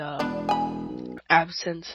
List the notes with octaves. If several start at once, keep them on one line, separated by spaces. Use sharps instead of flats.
E1 B3 D4 D5
G#5 B5
B1